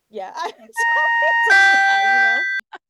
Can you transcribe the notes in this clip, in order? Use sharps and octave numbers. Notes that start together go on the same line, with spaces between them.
A#5
G5 G6 B6